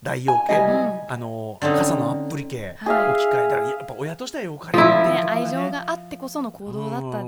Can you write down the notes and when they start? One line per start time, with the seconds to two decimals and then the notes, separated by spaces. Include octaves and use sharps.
0.28 G#5
0.49 C2 G3 D#5 G#5
1.62 D3 C4 C#4 D#4
2.86 G#4 E5 F5
4.74 F3 E4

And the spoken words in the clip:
代用系、うん。あの傘のアップリ系はい。置き換え。だからやっぱ親としては良かれっていうねところがね。愛情があってこその行動だったんうん。